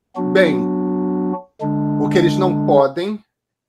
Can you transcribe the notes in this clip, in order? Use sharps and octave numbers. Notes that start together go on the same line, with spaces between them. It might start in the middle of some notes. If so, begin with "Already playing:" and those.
F#3 B3 D4 F#4
D3 G#3 D4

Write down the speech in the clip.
bem, o que eles não podem